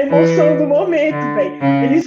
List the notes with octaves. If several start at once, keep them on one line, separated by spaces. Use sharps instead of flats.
E3
D3
C#3